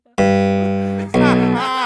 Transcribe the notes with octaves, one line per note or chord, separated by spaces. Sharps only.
G2
B1